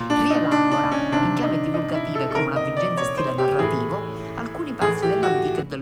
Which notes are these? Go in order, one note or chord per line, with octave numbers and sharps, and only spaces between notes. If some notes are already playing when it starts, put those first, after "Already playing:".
Already playing: A#2
D4
D#4
D4
D4
C#4
C3 D#3 D4
D#4
D#4
E4
A4
A4
C3 D#3 A#4
D#5
D5
C#5
C5
G4
A2 E3 G#4
A2 E3 G#4
G4
F#4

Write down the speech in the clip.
rielabora in chiave divulgativa e con un avvincente stile narrativo alcuni passi dell'Antico e del